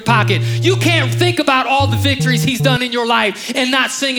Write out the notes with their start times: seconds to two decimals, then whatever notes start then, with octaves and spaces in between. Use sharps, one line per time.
0.08 C3
0.20 A#2
1.80 G2
1.89 A2
1.97 G2
2.19 D#3
2.59 D3